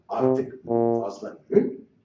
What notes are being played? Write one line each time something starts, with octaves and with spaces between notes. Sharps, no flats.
C3
A#2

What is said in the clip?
Artık fazla ürün.